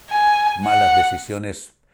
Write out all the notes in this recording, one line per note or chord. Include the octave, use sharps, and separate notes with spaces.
G#5
F#5